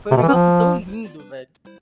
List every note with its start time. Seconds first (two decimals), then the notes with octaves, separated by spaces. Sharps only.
0.11 C3
0.17 B2
0.23 E3
0.28 C#4
0.34 F3